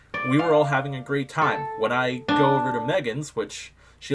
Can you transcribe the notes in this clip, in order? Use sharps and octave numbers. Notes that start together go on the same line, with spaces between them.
D5
F5
A4
D4